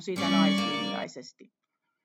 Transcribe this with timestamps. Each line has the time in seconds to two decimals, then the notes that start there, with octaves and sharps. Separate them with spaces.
0.16 G3 C#4 D5 C#6
0.58 A#3